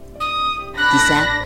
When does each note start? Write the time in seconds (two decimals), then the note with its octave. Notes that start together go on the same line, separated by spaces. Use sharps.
0.20 D#6
0.77 D4 B5 F#6 A#6